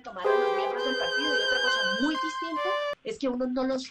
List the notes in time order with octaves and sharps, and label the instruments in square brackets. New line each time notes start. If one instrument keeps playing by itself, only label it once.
[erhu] G4 [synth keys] G#4 B4 C5
[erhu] G6
[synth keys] C5
C6
[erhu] D5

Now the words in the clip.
tomaran los miembros del partido y otra cosa muy distinta es que uno no los